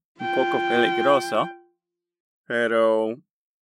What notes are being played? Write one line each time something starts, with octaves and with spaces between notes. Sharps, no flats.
F4 G5